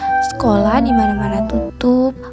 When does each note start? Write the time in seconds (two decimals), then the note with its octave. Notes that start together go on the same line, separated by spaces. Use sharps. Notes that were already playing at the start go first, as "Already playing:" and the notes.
0.01 G5
0.29 A2
0.53 A3
0.75 A#3
0.87 G5
1.16 C3
1.29 A3
1.48 C2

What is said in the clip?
sekolah di mana-mana tutup,